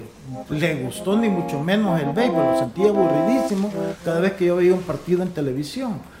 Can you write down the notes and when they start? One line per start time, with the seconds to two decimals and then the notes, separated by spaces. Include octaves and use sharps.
0.30 G#3 C4
0.46 F3 G#3
0.61 F3 G#3
0.77 E3 G3
0.92 F3 G#3
1.07 A#3 C#4
1.84 C4 E4
2.00 A#3 C#4
2.15 G#3 C4
2.24 F4
2.30 C4 E4
2.76 C#4 F4
2.92 C4 E4
3.69 E3 G3
4.00 F3
4.10 G3
4.21 F3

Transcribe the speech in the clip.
le gustó ni mucho menos el béisbol, lo sentía aburridísimo cada vez que yo veía un partido en televisión.